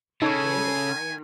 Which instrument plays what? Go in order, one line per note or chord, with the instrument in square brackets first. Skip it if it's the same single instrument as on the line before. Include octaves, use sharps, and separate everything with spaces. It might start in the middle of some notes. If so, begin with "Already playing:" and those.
[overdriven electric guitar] C#3 [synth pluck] D#4 C#6 [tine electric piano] A4 C#5 [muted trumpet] G#5